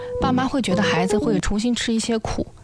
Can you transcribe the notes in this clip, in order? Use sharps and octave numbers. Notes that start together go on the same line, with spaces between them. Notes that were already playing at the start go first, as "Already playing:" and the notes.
Already playing: B4
A2 E3 G3
A2 E3 G3 C5
B4
A#4
G#4
E3 D4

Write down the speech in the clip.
爸妈会觉得孩子会重新吃一些苦。